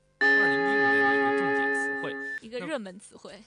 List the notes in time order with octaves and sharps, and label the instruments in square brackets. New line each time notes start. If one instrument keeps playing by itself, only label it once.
[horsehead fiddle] C#4 G#4 [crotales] A6